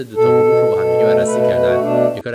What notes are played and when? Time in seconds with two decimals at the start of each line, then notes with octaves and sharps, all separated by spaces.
0.16 B2 A4
0.44 B2
0.72 B2
0.99 A3
1.27 B2 B4
1.41 B4
1.54 A3 B4
1.68 F#4
1.82 B2 D4